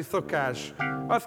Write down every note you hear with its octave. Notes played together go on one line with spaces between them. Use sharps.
D2
C2 D3 C4 G4 F5 F#5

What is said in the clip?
szokás. Azt